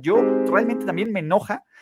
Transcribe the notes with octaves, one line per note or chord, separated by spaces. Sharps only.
G#3 C4 D#4 G4